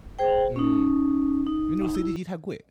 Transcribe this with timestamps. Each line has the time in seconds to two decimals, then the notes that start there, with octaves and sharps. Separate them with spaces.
0.19 G#4 C5 G5
0.56 C#4 D#4
1.47 D#4
1.95 E4